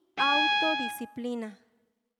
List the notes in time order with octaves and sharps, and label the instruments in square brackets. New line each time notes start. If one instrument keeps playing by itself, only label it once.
[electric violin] G#5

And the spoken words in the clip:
autodisciplina.